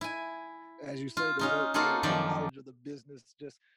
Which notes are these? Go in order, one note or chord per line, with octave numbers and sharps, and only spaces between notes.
E4 G#5
F4
C#4 D#4 F4
A#3 D#4 F4 F#4 G#4 A4
F#2 D#3 F3 D5 G5